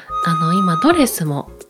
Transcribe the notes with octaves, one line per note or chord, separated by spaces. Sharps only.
D#6